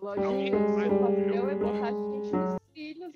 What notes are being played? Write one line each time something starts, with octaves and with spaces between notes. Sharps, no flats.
G3
G#3
G3
G#3
F#3